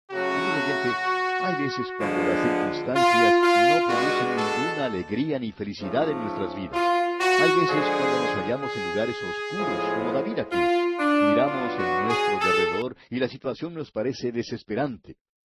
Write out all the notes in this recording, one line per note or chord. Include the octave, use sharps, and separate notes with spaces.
C#3 F#3 A3 C#4 F#4
D3 F3 G#3 B3
F4
F4
B2 G#3 B3 D4 F#4
A4
G#2 F3 A3 C#4
F4
F#4
D3 F3 G#3 G#4
G#4
A2 F3 G#3 B3
F4
D4
B2 F#3 B3 D4 F4
F#4
G#4
A4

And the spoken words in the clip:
Amigo oyente, hay veces cuando las circunstancias no producen ninguna alegría ni felicidad en nuestras vidas. Hay veces cuando nos hallamos en lugares oscuros, como David aquí. Miramos en nuestro derredor y la situación nos parece desesperante.